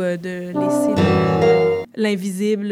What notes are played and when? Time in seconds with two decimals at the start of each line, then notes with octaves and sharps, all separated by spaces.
0.55 C3 D4
0.96 F#2 A2 E3 G3
1.41 A#4 F5